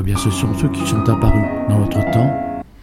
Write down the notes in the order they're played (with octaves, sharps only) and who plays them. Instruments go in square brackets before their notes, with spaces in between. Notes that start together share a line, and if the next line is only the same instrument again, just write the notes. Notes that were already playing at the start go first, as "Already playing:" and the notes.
[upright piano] F#2 D6
F#2
E3
F#2
E3 D#6
F#2 D#6
E3 A#5
C#3 E5
E2 D#5
E2
E3
D#5
E2 E5
E3 F5
E2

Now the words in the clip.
Eh Bien, ce sont ceux qui sont apparus dans notre temps,